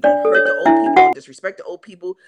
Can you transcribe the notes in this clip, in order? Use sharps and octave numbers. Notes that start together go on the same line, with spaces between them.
D4 D5
A4
C#5
C#5
D4 E4 E5
D4
F#4 F#5